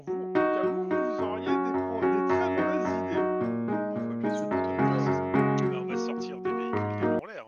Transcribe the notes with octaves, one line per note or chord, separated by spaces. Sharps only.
F#3
D#4 F#4
F#3
D#4 F#4
F#2
F#3 C#4 F#4
F#2
F#3 C#4 F#4
F#2
F#3 D#4 F#4
F#2
F#3 D#4 F#4
A#2
G#3 D#4
A#2
G#3 D#4
F#2
C#3 G#3 F#4
F#2
C#3 G#3 F#4
F#3
A#3 F#4
F#3
A#3 F#4
G#2
F#3 A#3 D#4